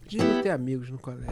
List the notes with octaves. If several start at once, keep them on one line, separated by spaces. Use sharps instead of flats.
B3 E4 G4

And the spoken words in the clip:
De não ter amigos no colégio.